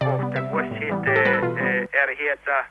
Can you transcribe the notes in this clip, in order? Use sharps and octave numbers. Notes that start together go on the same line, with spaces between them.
C3 D5
G3 B3
C3 E5
G3 B3
A2
E3 G3 B3
A2 G4
A4
E3 G3 B3 B4
A4
B2 F4
G3 B3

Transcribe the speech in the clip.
pohti vuosi sitten erhietsä